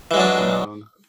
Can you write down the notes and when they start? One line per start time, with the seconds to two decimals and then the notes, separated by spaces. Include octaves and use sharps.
0.11 E3
0.14 G#3
0.17 F#3
0.20 D4